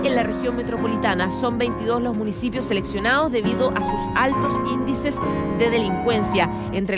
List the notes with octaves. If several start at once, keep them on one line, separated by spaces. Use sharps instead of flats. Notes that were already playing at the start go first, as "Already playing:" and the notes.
Already playing: C2 C3 F3 C#5
D#5
G#2 F3 C4
A#5
G#1 G#2 F3 C4 C#6
C2 C3 F3 G#3 C#4
C6
G#2 F#3 C#4
G#5
A#5
A#1 A#2 G#3 C4 C6
C#6
C6
C#6
C#6
F2 D#3 G#3 C#4 C6
A#5
F#5
F#5
F#5
A#1 G#2 F3 F#5
C#6
C6
A#5